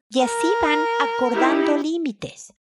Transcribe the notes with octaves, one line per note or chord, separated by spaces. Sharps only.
A#4
D#4 E4 G4